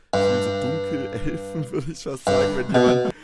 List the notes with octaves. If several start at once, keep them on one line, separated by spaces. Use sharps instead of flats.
G2
G2
B2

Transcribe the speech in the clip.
viel so Dunkelelfen, würde ich fast sagen, wenn jemand,